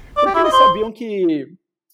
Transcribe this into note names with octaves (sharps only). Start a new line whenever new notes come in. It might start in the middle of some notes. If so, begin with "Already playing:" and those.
D5
G4
E4
D#5
C5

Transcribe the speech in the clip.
Porque eles sabiam que,